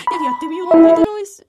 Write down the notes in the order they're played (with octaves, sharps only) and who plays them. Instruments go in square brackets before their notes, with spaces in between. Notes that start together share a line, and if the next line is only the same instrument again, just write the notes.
[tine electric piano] B5
E4 E5